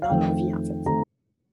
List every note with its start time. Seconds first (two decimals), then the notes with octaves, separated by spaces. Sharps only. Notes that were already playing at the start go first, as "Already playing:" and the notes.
0.02 F5
0.10 F2 D#3 A3 C4 G5
0.86 D#3 A3 C4 A#5